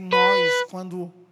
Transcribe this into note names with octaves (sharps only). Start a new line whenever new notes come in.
B4